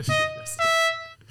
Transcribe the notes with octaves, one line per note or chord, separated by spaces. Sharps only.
D#5
E5